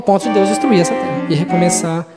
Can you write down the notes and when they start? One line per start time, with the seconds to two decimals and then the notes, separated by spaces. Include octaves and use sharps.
0.22 D#4 C#5 D5 G5
0.62 C4 D#4 F4 G4
1.11 F3 C#4 D4
1.49 F3 F#3 A3 D#4 G#4 F#5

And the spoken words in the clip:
ponto de Deus destruir essa terra e recomeçar